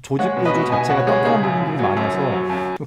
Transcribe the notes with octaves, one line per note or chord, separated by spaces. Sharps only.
G#3 C#5 F#5
B2
B4 D#5
B2
B2 D#5 G#5
B2 C#5 F#5
G#3 G#4 C#5
C#3 D#4 G#4
F#2
F#2
F#3
F#2
F#3
F#3
F#2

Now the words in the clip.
조직 구조 자체가 단단한 부분들이 많아서 좀